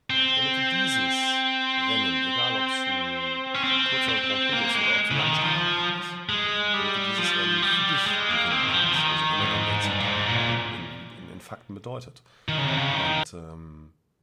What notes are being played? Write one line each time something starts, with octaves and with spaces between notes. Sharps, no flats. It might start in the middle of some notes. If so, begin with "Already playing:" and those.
C4
C#4
C4
C4
A#3
G#3
C#3
D#3
F3
G#3
G3
F3
G3
G#3
A#3
C4
D#3
F3
F3
D#3
G#2
G2
A#2
G#2
A#2
D#3
C#3
C3
C#3
D#3